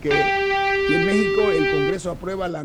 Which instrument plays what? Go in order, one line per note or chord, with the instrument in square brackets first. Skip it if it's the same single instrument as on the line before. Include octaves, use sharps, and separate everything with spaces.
[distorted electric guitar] G4 G5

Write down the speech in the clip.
que y en México el Congreso aprueba la